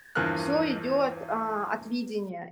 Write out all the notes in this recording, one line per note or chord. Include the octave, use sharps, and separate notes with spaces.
E2 G2 F3 A#3 F6 F#6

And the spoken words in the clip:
все идет а, от видения.